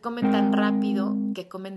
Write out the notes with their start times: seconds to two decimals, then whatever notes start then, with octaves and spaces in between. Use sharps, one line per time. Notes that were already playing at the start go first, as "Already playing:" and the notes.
0.22 G#3 C4 A#4 G5